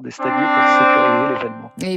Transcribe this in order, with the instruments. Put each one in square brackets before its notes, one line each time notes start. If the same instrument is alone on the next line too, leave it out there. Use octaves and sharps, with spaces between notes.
[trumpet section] C4 D4